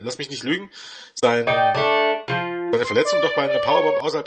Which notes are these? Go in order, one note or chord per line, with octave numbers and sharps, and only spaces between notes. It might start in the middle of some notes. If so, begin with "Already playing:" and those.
D#4 D5 G5
A3 D4
F3 F4
C6
D5
D5
C#5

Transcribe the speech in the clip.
lass mich nicht lügen, sein, seine Verletzung doch bei einer Powerbomb außerhalb